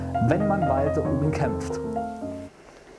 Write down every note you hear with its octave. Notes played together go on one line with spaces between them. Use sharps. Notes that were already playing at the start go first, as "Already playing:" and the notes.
Already playing: F1
F5
D#3
D#5
F5
F1 D#5
C#5
D#5
D#2 C#5
A#4
C4 A4
A#4
A3
F5
F#2 D#5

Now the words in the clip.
wenn man weiter um ihn kämpft.